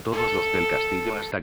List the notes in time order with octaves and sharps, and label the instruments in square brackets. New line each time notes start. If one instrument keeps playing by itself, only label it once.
[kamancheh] A4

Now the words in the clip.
todos los del castillo hasta